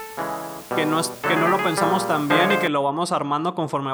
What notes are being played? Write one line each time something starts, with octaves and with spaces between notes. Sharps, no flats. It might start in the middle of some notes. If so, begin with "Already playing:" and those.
Already playing: A4
C#3 E3 G#3
B2 G3
D3 F#3 A3 A4
G#4
G4
G#4
A#2 G3
D3 F3 G#3 C5
C#5
C5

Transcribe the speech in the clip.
que no, es, que no lo pensamos tan bien y que lo vamos armando conforme